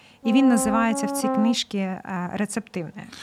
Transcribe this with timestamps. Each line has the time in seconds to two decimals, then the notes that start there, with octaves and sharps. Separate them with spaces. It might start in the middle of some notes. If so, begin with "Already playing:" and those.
0.25 C4
0.89 C#4
1.22 C4